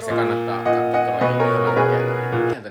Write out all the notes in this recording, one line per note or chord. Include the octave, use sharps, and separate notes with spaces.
A#2
A#2 D#5 F#5
D#5 F#5
B2 B4 D#5
A#4 C#5
A#4
B2 G#4 B4
A#2